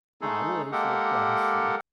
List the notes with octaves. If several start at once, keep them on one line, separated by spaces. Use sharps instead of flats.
G#3 A3 D#4 G#4 A4
G#3 A#3 G4 A4 A#4 F#5